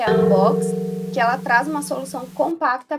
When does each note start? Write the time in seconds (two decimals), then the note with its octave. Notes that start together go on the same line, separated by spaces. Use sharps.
0.07 E3 F#3 G4 A4 A#4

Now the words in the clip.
é a Unbox, que ela traz uma solução compacta